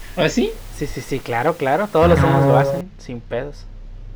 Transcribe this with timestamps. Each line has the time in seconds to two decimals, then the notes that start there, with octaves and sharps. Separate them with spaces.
2.02 E2
2.10 F2
2.17 C#3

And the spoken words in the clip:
¿Ah, sí? Sí, sí, sí, claro, claro. Todos los años lo hacen, sin pedos.